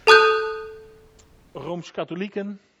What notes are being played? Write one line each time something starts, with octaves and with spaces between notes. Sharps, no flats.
A4 A5 D#6 F#6 G6